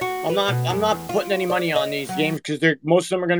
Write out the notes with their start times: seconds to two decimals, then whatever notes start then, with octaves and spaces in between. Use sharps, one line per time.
0.01 F#4
0.29 B4
0.48 B2
0.70 F#2
0.91 E2
1.09 F4
1.50 D5
1.76 D#5
2.09 F#3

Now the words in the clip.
I'm not. I'm not putting any money on these games because they're most of them are going